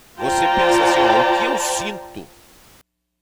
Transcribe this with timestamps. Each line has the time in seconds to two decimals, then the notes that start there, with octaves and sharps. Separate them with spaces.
0.21 F4 C5 D5 G5 A5 A#5